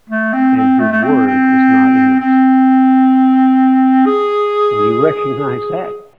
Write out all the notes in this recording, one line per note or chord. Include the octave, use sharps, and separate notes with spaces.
A3
C4
C4
A3
A3
C4
C4
C4
G#4